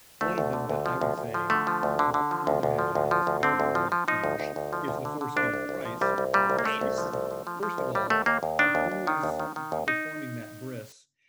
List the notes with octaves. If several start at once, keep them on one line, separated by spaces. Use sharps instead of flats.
D2 A3
D2
D3
D2
F3
D2
D2
F3
D3 A3
F3
D2
D3
D3
F3
D2
D2
F3
D2
F3
D2
D3 C4
D2
F3
F3
F3 D#4
D2
D2
D2
F3
D2
D3
D3
C2 D4
C2
C2
F3
C2 G3
C2
A#2 G3
C2
A#3
C2 A3
C2
F3
C2
F3
F3
F3
C2
D#2 G3
D#2 A3
D#2 A#3
D#2
D#3 D4
D#2
D#2
D#3
D#2
D#3
D#3
D#2
D#4